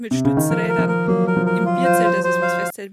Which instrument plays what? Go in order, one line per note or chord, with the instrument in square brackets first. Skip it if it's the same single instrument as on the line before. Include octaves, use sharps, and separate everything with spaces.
[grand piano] C3
C#3
D#3
[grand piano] F3 [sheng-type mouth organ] A#4
[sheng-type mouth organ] A#4
[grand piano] F3
[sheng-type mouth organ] A#4
[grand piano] F#3 [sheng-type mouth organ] A#3
[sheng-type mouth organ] A#4
[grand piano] F3
[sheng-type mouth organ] A#4
F4
C5
C5
C5
F5